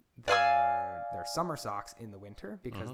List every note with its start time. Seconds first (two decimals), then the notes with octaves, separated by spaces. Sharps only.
0.28 D5 F5 G#5 E6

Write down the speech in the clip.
their their summer socks in the winter because